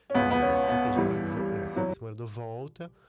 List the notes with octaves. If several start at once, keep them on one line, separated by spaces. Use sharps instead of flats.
C#4
C#2 B2 B3
B3
C#4
B3
G2 E3 G3
G3
E3 F#3